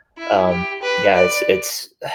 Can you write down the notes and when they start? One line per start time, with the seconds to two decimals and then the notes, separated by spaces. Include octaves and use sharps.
0.18 E4
0.50 G4
0.82 B4
1.15 D5